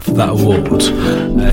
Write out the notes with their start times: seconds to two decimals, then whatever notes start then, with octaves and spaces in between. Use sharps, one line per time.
0.07 F#2 E3 G3 D4
0.39 D3 G3 C#4 G4
0.71 B2 A3 D4 G4
1.02 D3 G3 B3 E4 B4
1.35 B2 G3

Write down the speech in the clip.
for that award, uh,